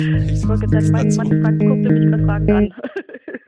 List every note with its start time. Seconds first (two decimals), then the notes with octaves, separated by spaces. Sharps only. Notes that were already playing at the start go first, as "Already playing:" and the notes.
Already playing: D#3
0.14 G#1
0.43 G#2
0.72 D#3
1.01 G#3
1.31 D#3
1.60 G#3
1.89 D#3
2.19 G#1
2.48 G#3